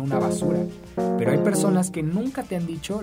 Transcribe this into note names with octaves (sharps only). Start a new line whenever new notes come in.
F3 G#3
F3 G#3
F#3 A#3
F3 G#3
D#3 F#3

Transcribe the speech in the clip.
una basura. Pero hay personas que nunca te han dicho